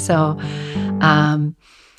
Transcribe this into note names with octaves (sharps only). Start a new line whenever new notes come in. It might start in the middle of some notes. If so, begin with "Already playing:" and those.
Already playing: G2 G3
D3
D3
G2 G3
D3